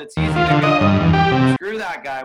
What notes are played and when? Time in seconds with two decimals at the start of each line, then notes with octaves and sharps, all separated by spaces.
0.17 D#2
0.36 F4
0.50 D3
0.63 D#5
0.81 G2
1.01 E2
1.13 G4
1.32 C3